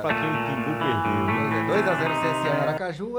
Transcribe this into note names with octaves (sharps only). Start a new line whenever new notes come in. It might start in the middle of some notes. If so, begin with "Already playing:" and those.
A#2 A3
A#2
A#2
E3
A2
A2 A3
E3
C3 A3
D4
C3
D#4
C3
D#3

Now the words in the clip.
pra quem o Timbu perdeu, hein? Pois é, 2x0 CSA em Aracaju.